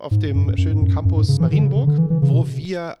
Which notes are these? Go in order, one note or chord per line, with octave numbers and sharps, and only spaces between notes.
G#2
F#2
F#2
G#2
F#2
F#2
G#2
C#3
E3
D3
C#3
C#3
D3
E3
E3
C#3
B2